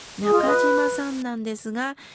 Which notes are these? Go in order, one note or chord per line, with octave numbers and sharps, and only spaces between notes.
G#4
F4
D#5
B4